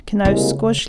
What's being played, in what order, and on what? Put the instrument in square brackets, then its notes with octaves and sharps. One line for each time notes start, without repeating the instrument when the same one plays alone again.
[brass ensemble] C2 A#2 G#3 [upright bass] C#3